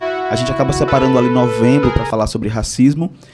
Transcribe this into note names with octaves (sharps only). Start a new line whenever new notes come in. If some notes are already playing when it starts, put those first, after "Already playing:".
Already playing: E4 F#4
A4 B4
G#4 A#4